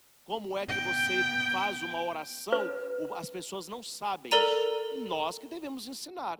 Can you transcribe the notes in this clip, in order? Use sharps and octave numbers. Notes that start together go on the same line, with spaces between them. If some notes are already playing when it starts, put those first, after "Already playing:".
B3 G5
B4
A4 A#4 D5 A#5 D#7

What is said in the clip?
como é que você faz uma oração, as pessoas não sabem isso. E nós que devemos ensinar.